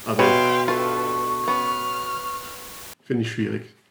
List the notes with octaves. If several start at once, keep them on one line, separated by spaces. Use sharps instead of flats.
B2 G#4 B4 C#5 E5 F5 G5 C6
G2 F4 A4 B4 E5 C#6
B3 C#4 F6